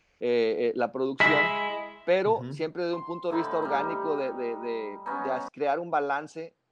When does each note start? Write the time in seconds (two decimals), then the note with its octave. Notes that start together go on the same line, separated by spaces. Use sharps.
1.20 G#3 E4 B6
2.93 C6
3.30 A2 D3 D#4 B5
3.62 G3 D#4
5.06 B3 C#4 D#4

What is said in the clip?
eh, eh, la producción, pero siempre desde un punto de vista orgánico de, crear un balance